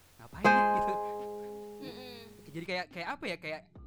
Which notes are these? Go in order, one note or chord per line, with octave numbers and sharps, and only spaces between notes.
G#3 G#4 C5